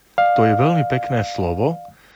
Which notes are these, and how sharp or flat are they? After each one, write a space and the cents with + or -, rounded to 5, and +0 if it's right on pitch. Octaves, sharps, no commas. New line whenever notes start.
D5 +30 F5 +10